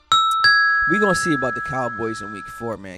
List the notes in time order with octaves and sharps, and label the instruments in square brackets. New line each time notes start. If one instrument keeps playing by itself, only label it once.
[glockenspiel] E6
G#6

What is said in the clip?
we gonna see about the Cowboys in Week Four, man.